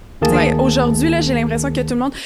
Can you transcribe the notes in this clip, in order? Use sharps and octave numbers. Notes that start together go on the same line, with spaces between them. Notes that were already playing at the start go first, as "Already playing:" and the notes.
D2 D#3 A#3 G#4 A5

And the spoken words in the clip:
Ouais. Aujourd'hui, là, j'ai l'impression que tout le monde...